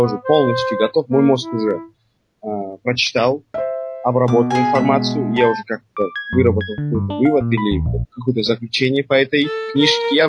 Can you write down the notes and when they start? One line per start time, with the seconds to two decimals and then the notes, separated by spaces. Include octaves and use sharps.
0.01 B3
0.25 C5
1.09 A#3
1.37 E4
3.54 C5 E5
4.28 B2 D6
4.50 G#4 G#5
4.75 B2 G#3 E5
5.36 A5 G6
5.97 D6
6.16 G#6
6.33 F#2
6.61 G#6
6.78 D3
6.95 G2
7.10 D4
7.25 F5
7.41 A#2
7.57 B5
7.71 D#2
7.86 A#1
9.43 A4
9.78 A#4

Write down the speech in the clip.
уже полностью готов, мой мозг уже э, прочитал, обработал информацию, я уже как-то выработал какой-то вывод или какое-то заключение по этой книжке, я